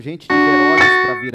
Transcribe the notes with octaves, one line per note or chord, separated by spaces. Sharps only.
D4 F#4
A6 C#7